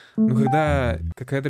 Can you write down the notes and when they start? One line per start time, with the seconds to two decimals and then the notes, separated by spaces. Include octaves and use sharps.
0.18 A3
0.47 G5
0.67 E2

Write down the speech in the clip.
Но когда какая-то